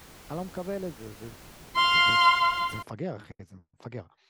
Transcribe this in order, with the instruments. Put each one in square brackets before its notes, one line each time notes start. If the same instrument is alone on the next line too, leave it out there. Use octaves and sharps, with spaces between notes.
[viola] F5 C6